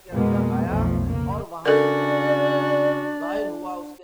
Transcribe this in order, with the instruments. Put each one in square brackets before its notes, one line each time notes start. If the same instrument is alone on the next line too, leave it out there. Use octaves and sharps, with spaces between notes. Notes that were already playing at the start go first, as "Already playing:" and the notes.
[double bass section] F2 B2 G#3 A#3 B3
B1 F2 F3 A3
C#3 A#3
[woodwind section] C#3 C#4 F#4 [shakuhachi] D4 [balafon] A4 A#4 [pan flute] D5